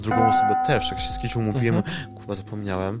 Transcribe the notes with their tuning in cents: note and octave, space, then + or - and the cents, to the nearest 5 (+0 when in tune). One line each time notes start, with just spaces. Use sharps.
B3 +45 F#5 -35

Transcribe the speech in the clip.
drugą osobę też, jak się z kimś umówiłem, mhm. kurwa zapomniałem,